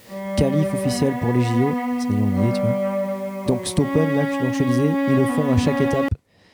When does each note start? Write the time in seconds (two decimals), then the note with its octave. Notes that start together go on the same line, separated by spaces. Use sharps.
0.10 G3
0.84 B3
2.32 G3
3.06 G3
3.43 F#3
3.80 C#4
4.54 C#4
4.91 C#4
5.28 B3
5.65 C#4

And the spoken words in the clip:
qualif officiel pour les JO. Ça y est, on y est, tu vois. Donc, Stopen, là, donc, je te disais, ils le font à chaque étape.